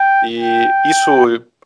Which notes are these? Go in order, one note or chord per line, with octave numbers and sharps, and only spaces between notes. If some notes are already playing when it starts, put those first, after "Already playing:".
Already playing: G5
G5